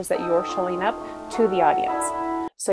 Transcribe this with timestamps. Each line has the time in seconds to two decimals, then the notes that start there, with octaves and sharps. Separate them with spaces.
0.13 D#4 A4 G5
0.48 C#4 F4
1.00 A3
1.31 F#4 A4 A#4
1.87 D4 E4 E5 B5